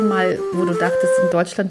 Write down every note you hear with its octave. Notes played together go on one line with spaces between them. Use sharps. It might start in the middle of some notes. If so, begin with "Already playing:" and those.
Already playing: A4
G4
F4
A4
C5